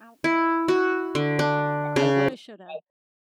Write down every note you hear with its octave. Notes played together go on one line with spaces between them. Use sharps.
E4
F#4
D3
D4
C#3